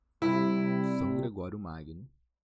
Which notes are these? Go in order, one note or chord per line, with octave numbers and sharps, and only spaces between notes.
C3 G3 E4